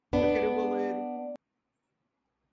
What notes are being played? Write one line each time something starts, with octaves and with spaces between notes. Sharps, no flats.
B3 D4